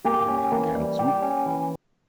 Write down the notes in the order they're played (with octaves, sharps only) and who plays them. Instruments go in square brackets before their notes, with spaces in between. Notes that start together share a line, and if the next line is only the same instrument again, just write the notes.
[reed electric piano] A#3 [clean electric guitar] G4
[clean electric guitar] C#4
[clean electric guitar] E3 [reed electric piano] A#3
[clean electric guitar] G3
G4
C#4
E3